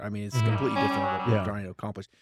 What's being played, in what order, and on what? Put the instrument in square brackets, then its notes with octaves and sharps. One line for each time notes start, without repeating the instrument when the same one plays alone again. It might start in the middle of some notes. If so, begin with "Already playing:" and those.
[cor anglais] E4
A#3
G3
[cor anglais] G3 [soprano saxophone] C#4
[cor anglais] G3
G3
F#3
G3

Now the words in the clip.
I mean, it's Mhm. completely different what we're Yeah. trying to accomplish.